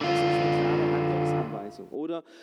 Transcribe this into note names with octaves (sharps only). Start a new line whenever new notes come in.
D3 F4